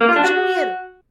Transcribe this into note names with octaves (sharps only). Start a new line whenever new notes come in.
A#3
F4
D4
F#4